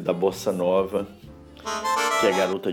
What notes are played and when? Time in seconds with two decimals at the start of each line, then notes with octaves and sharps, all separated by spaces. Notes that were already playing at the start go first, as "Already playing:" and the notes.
1.65 G#3 A3
1.84 C5 A5 C6
1.96 A#3 D4 A4
2.10 D5 E5
2.31 F#3 G#5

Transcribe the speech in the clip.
da bossa nova, que é Garota